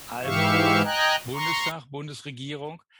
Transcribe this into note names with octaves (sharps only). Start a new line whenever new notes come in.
G#2 E3 G4 E5 F5 C#6
D#5 G5 G#5 A#5 F#6
A#5 C6 C#6